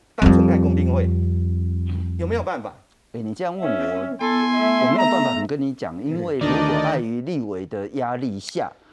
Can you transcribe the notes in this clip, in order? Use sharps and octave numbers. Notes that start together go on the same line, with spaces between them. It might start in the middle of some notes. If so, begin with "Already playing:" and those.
F2 G3
C#4 E5
B3 E4 A4 G#5 C6
A3 E5
A#5
D2 D#3 D4 D5 D#5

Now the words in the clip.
单纯开公听会有没有办法？哎，你这样问我，我没有办法很跟你讲，因为如果碍于立委的压力下。